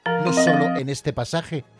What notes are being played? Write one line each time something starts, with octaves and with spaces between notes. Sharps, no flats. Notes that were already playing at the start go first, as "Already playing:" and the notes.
F3 A#4
C4
D#5
F3